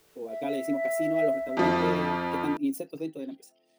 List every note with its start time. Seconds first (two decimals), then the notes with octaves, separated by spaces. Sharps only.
0.25 E5
1.57 F2 F3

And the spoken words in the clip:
o, acá le decimos casino a los restaurantes que están insertos dentro de la empresa,